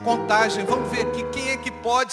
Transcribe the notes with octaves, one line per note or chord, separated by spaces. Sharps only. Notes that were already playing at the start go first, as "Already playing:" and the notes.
Already playing: G#2
E3 G4 A#4
G#3 G4 A#4
D#2 G#4 B4
B3 G#4 B4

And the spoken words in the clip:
contagem. Vamos ver aqui quem é que pode